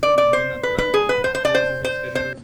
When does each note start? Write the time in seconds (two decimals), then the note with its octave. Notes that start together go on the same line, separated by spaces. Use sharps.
0.03 D5
0.18 D5
0.33 C5
0.63 B4
0.78 B4
0.94 G#4
1.09 B4
1.24 C5
1.35 C5
1.45 D5
1.55 C5
1.84 C5
2.15 C5